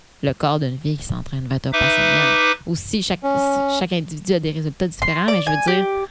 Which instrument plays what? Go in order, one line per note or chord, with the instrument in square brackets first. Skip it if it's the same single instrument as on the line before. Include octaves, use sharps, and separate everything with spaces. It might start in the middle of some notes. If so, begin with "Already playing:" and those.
[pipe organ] D#4 B4 E5 D6
[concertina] C#4
[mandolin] C6
D5
G#5
G4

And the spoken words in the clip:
le corps d'une fille qui s'entraîne 20 heures par semaine. Aussi, chaque, chaque individu a des résultats différents, mais je veux dire,